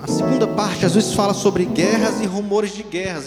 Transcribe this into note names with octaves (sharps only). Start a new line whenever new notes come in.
D#3 F#3 A#3 C4 D#4 A4
E3 C#5 E5
C3 E3 F#3 B3 C4
A3 B3
G#3 B3 D#4 C5 C#5
C4 A#4 B4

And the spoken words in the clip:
A segunda parte, Jesus fala sobre guerras e rumores de guerras.